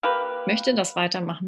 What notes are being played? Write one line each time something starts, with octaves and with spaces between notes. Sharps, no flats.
A#3 G4 B4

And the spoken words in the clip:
möchte das weitermachen.